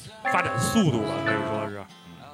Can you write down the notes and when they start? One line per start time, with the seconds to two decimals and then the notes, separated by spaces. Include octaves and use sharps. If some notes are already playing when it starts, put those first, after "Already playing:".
0.25 C4 C#5 G5 A6 C7
0.89 F#2 C#3 E4
1.26 F3 A3 E6 F#6 A6